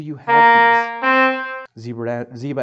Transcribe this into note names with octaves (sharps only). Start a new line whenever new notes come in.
A#3
C4